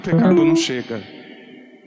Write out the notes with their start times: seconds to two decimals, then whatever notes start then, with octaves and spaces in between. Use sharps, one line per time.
0.12 E3
0.19 A#3
0.25 F#3
0.31 F4
0.37 E4